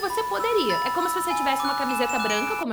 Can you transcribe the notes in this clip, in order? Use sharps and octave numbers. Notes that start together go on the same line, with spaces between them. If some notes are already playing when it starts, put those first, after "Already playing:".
Already playing: A6
B5
E6
B5 A6
E6
G#5
D6 F#6
G#5 E7
E7
D6 F#6
D7